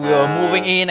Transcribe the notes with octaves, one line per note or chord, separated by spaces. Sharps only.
G#2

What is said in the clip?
we were moving in